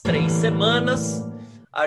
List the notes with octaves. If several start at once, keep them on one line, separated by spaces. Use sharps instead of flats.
A2 D3 E3 G3 A#3